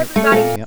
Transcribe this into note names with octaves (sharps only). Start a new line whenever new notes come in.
A3 A4
A#2 A4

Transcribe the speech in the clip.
everybody knows Yep.